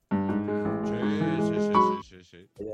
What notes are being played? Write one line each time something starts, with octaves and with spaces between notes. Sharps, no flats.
G2
G#2
G#3
A1
G#3
G#2
E3
G#3
G#3
F#3 B5 C#6